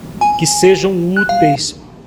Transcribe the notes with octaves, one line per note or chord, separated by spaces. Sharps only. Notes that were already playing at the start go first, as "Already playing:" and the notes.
G#5
F#6
F5